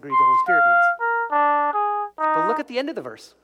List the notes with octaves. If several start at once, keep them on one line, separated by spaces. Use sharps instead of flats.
C6
F5
A#4
D4
G#4
D#4